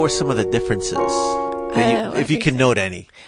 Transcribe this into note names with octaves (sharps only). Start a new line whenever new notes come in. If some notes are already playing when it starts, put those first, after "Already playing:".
Already playing: D4 F#4 A#4
C#4 F4 A#4 C#5